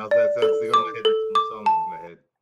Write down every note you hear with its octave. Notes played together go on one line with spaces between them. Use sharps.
D5
A4
D6
A4
D6
A5